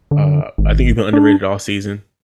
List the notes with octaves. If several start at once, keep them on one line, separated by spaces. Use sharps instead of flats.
D3
G#1
D4